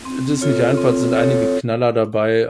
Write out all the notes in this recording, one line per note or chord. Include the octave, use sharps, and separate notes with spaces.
C4
F4 A4 C#5
C4
F4 A4 C#5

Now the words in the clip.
es ist nicht einfach, es sind einige Knaller dabei.